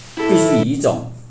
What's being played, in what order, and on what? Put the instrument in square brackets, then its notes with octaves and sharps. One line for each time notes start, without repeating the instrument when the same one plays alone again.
[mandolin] E4 A4